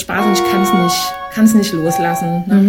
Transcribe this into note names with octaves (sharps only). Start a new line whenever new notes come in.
F4 A#4 F#5 C#6
C#5
G5